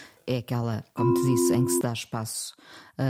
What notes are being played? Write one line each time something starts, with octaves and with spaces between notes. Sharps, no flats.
C4 F4 B5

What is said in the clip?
é aquela, como te disse, em que se dá espaço